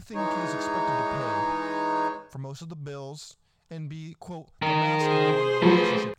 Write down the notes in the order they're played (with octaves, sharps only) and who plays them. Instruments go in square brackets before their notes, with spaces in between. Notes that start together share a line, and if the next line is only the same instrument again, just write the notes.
[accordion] E3 G#3 D#4 C#5
[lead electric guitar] D#3 A#4
[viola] G#4 C5
[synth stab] F3 F#3 [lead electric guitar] A3 B4